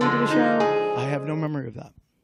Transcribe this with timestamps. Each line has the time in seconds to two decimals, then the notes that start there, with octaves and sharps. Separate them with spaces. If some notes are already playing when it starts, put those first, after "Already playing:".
0.01 D3 F3 G#3 D4
0.31 D#4
0.60 G#4